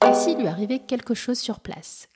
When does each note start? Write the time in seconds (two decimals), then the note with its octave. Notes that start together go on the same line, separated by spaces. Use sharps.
0.02 G#3 B3 G4